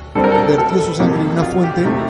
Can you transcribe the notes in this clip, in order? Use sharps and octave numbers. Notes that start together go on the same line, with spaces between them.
D3 G3 C4 A4
A#4
A4
A4
F2 C3 D#3 A#3
F4
G4
C3 D#3 A3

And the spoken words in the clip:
vertió su sangre en una fuente